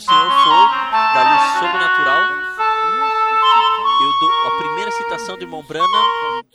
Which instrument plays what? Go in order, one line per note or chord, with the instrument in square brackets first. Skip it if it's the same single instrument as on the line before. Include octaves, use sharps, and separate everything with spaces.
[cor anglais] F#3 [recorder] C6
[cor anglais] C#4
[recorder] C#6
C6
[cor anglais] C#4 [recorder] A#5
[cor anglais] C4
[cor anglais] A3 [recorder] A5
[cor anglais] C4
D#4
C#4
F#4
F4
F#4
[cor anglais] A4 [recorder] A5
[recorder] A5
C6
A#5
C6
C#6
[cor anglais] A#4
[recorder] C#6
[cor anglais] A#4 [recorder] C6